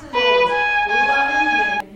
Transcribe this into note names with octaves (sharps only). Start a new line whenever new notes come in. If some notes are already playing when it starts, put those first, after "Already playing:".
B4
G#5
G#5
G#5